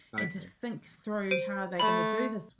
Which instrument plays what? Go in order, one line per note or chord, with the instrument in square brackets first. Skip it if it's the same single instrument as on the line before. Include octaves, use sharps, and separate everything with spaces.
[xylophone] B6
C5 D7 D#7
[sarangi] A3 [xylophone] B5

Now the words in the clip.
and to think through how they're going to do this